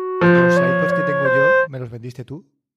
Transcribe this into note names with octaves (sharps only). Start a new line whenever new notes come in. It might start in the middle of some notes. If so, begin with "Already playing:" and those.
Already playing: F#4
F3 C5
C#5
C#5
C5